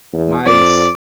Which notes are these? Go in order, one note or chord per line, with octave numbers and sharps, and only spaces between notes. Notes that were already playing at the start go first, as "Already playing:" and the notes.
E2
F2 D5